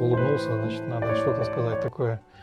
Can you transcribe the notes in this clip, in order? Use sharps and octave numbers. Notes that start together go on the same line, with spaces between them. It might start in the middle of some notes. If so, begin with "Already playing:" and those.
Already playing: A2 E3 C5
C5
A2 B4
A2
D5
A2 C#5
D5
E3
C#5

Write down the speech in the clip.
улыбнулся, значит, надо что-то сказать такое.